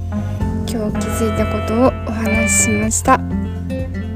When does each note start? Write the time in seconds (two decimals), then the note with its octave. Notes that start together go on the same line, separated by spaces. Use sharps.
0.12 G#3
0.95 E3 G#3
2.26 G3 D5
2.60 G#2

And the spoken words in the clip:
今日気づいたことをお話ししました。